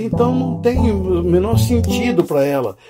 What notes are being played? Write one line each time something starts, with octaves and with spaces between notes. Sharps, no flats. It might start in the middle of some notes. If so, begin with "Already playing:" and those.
G2 E3
F#1 F2 E3 A3
E1
F#2 A2
F2
G3 B3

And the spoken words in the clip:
Então não tem o menor sentido para ela.